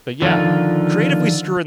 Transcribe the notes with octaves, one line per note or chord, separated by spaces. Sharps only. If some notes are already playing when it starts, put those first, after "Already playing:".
D3 D#3 F3 F4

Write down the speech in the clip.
But yeah, creatively screwing